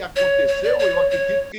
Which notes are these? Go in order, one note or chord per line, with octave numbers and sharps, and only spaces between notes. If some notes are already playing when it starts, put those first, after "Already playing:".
C#5
C#5
D5
C#5
C#5